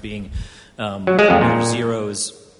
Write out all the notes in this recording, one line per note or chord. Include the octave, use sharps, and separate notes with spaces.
F#3
G#3
F2
A#2